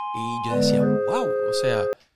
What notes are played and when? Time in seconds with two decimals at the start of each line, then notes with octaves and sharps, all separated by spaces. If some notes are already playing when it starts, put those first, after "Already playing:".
Already playing: G#5 C6
0.50 D3 G#3 B3 B4 D5
0.81 G#4 C5